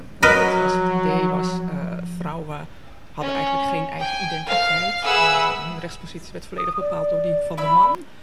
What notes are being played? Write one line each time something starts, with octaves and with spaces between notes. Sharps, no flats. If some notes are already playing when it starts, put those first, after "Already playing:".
F3 F#3 A#4 B4 D#5
C#4
G5 G#5
F5
G#4 B4 E5 F#5 B5 E6
D#6
D5
E4 B5 E6